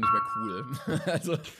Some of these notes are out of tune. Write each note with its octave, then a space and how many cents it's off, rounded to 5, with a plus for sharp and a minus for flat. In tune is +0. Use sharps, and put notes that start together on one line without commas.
C#6 +0 E6 +45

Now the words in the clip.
nicht mehr cool. also,